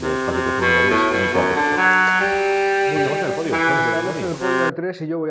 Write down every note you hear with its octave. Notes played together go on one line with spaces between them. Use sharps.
C3
C3
B2
A2
B2
F#2
D3
F#3
G3
E3
C3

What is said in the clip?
de Espacio Profundo 9 es mi cuarto episodio. Muy Estamos bien. en el podio, Fran, de Estamos en el podio en el 3 y yo voy